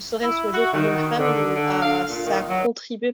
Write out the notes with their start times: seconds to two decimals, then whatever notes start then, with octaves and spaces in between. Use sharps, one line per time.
0.24 E4
0.54 F#4
0.74 D#3
1.19 D3
1.54 D3
1.82 F5
2.09 A#2
2.26 D#3
2.50 F#3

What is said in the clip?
Soren soit joué par une femme, a, ça a contribué